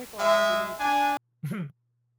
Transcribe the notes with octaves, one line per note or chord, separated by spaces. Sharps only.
G#3 E5
D4 G#5